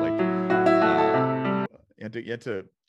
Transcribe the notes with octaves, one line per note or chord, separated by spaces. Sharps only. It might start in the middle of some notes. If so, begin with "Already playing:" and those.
Already playing: A2 E4
F#3
A2 F#4
E4
A3 F#4
A4
C3
G3